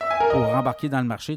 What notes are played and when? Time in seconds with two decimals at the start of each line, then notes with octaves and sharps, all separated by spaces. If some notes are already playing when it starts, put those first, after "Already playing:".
0.01 E5
0.11 G#5
0.20 A#4
0.30 D#5